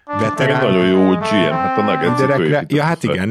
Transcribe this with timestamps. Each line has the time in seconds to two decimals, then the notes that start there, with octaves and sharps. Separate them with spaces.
0.09 D4
0.36 A3
0.93 G#3
1.20 A3
1.50 C4
2.06 D4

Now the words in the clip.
Veterán... Hát nagyon jó új GM, hát a Nuggets iderekre, Ja, hát igen, fel.